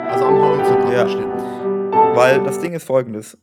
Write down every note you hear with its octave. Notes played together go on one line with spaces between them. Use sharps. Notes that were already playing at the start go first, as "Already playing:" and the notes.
Already playing: B2 E4 E5
G4 G5
G3 A4 A5
A5
B4 B5
B2 G4 G5
G3
B2
G3
B2 A4 A5
G3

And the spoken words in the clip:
Also am Horizont ja. abgeschnitten. Weil das Ding ist folgendes.